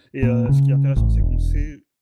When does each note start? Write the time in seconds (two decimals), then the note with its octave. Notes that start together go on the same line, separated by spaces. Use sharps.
0.22 A#2
0.49 C#3
0.96 A1
1.20 E1